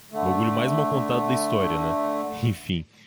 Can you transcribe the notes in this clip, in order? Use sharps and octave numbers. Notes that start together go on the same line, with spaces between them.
D3 A3